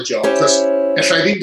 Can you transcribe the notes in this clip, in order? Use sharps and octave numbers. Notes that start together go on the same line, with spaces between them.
C#4 E4 G4 C5 C#5